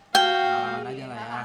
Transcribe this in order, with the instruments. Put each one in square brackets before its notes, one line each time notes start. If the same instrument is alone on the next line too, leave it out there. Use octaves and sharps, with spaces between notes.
[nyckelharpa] F#4 F5 [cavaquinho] G5